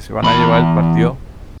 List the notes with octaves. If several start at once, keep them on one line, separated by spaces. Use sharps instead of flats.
E2 B5